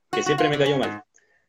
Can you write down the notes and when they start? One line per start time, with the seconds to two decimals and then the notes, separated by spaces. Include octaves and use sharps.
0.13 F#4
0.26 F#4
0.38 F4
0.53 D3
0.66 C#4
0.83 G#2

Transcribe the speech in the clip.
que siempre me cayó mal.